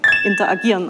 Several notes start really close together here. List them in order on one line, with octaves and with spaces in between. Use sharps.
A6 G#6 E7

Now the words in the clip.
interagieren.